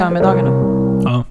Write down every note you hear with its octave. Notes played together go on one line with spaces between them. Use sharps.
C5
C2 A#4 C#5
C3
C2
G3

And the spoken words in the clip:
förmiddagarna. Ja.